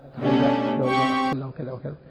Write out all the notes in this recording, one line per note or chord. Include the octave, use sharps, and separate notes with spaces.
B2 G3 A3 C#4 D4
C4 G4 C#6